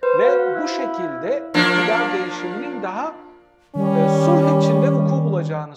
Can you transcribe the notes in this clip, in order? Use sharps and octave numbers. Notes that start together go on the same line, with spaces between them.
B4 C5
F#4 F5
E4
F3 A#3 D4
D#3 G3 C#4